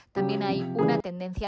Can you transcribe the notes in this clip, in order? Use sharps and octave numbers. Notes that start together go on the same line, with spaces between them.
C#3 F#3 G4
C3 F3
C#3 E3 G3 G#4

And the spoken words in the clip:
también hay una tendencia